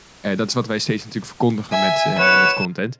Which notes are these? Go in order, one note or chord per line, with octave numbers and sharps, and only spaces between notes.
E5 G#5
B4 C#5 F#5 E7